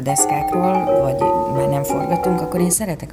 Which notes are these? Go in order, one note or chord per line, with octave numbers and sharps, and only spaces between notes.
G5
D#4 G#4 C5 F#5
G5
G5
D#4 F#4 A4
G5
G#5
F4 A#4 C#5
F4 A4 C#5 A5
F4 A#4 C#5
C#4 F#4 B4 G#5
G5
G#5
D#4 F#4 B4 F#5
F4 G#4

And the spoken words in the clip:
deszkákról, vagy már nem forgatunk, akkor én szeretek